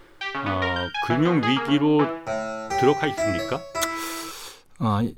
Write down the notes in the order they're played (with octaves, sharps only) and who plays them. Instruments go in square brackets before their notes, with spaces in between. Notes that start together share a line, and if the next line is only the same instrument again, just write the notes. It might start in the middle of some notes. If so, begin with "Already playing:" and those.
[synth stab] G4
C#3
B3
A#4
G6
G#5
E3
B2
G#4
A#3
C#3
E3
[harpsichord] A2
G4
E4
C#5
E4